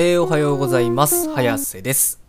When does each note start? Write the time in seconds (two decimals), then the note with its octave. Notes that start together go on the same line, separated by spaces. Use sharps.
0.23 F#4
0.67 F4
1.12 F4
1.23 D#4
1.34 D4
1.45 C#4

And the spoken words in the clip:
えーおはようございます。早瀬です。